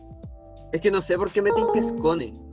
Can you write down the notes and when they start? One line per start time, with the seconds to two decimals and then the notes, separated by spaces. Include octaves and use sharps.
1.50 A#4
1.56 A4
1.62 A#4
1.68 G#4
1.75 A#3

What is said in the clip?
Es que no sé por qué me tinca Scone.